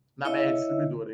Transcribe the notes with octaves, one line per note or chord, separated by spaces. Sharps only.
E4 C#5 D#5 E5 E6